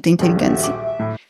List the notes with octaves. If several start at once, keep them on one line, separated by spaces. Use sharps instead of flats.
D#1 A#1
F#4 E5
D6
E5
A2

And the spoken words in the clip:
tej inteligencji.